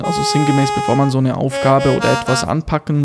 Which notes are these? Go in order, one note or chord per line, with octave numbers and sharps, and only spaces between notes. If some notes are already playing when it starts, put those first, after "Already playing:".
G#4
C#4
C#4
A#3
A#3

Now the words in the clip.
also sinngemäß, bevor man so eine Aufgabe oder etwas anpacken